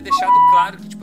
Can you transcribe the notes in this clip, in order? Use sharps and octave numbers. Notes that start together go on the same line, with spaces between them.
C#6
F#5
B5